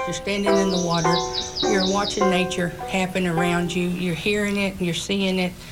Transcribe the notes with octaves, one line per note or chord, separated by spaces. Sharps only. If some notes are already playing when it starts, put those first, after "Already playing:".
Already playing: C5 G5 C6
E4 G4 B4 E5 B5
F#4 B4 F#5 A5 C6
D4 F#4 C5 G5
F#4 C5 F#5 C6
B4 F#5 B5
G4 D5 G5 C6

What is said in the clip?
You're standing in the water, you're watching nature happen around you, you're hearing it, you're seeing it.